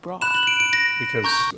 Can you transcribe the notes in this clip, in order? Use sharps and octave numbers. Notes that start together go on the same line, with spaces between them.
B5 F#6 E7
F#7
D7
D7
A#6
A#5 C#6 G6